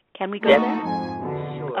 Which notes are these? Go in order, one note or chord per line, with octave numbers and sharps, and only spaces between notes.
A3 A#3 D#4 F#4 A4
F2 G#2 G#5
E2 B2 D3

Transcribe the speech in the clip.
Can we go Yep. there? Sure.